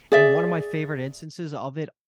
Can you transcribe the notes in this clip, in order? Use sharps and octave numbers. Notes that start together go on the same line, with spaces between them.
G#4 D5 E5